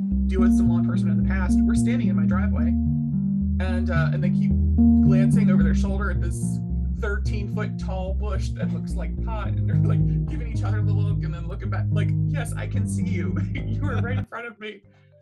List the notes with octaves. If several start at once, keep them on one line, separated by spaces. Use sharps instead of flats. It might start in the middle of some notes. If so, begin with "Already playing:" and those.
Already playing: G3
C2
A#3
A#2
G3
C2
A#3
A#2
G3
D#2
A#3
D3
G3
D#2
A#3
D3
G3
D#2
A#3
D3
G3
C2
C2
A#2
F3
C2
C2
A#2
F3
C2
C2
A#2
F3
A#1
A#1
G#2
D#3
A#1
A#1
G#2
D#3
A#1
A#1
G#2
D#3
G#1
G#1
G2
F3
G#1
G#1
G2